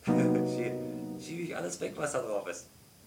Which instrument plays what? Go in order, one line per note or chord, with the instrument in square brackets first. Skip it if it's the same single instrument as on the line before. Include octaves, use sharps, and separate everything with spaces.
[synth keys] C3 F#3 A#3 B3 D#4